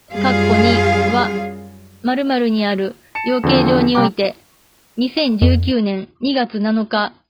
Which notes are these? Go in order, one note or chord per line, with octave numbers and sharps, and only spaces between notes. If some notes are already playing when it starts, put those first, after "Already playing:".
F#2 G3 F4 G#4 F5
A5 C#7 E7
E2 D3 F3 C4
C3 G3 G5 A#5 D6
F2